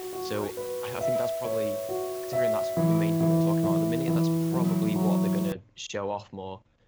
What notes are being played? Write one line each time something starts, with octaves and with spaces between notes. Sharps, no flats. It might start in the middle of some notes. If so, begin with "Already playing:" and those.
Already playing: F#4
F#4
B4
E5
C#5
F#4
E5
E3
E3
E3
E3
F#3
F#3